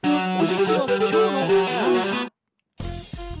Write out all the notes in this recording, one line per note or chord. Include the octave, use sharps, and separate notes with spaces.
F#3 D4
E3 E4
F#3 F#4
G3 G4
F#3 A4
C5
G3 B4
G3 A4
G3 A4
E3
F#3 G4
B3
E3 F#4
F#3
G3
B3